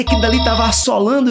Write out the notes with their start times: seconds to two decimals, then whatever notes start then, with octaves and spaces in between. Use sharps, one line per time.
0.07 D2 E5 A#5